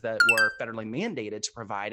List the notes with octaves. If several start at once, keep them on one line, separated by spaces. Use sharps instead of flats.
F6
E7
G6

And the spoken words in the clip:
that were federally mandated to provide.